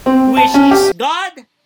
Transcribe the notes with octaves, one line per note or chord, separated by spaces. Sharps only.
C4
A5
C#4
G4